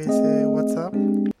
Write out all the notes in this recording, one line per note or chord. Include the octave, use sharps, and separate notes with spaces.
A3 C4 G#4 D#5
G#3 C4 D4 G4